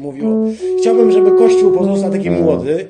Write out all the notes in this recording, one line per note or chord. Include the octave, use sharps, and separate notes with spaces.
A3
F#4
G3
F2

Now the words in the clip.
mówiło. Chciałbym, żeby Kościół pozostał taki młody